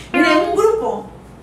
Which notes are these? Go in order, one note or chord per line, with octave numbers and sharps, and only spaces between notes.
F4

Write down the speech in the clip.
Mire, un grupo